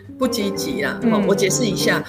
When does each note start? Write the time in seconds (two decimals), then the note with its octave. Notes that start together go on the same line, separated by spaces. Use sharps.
0.09 C#4
0.24 A#3 C4 C#4
0.40 C4 D4 G4
0.56 E3 B3 C#4
0.71 G3
0.88 G3
1.02 E3 A3 B3
1.18 F3 G#3 A#3
1.34 D3 B3 C#4
1.49 D3 C4 D4
1.65 G#3
1.80 A#3 C4 D4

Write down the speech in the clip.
不积极啦。嗯，我解释一下。